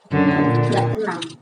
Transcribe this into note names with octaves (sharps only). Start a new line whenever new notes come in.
F#2 D3
A#2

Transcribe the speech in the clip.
Nah, nggak tenang